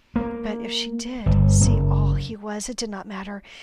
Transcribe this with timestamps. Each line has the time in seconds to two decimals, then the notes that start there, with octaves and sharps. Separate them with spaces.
0.16 A#3
1.26 G1
1.61 F#1